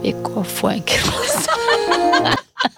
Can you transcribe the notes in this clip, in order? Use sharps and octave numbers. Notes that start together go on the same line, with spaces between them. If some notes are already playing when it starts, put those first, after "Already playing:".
Already playing: A#2 F3 G#4
A#4
G#4
F4
D#4
A#2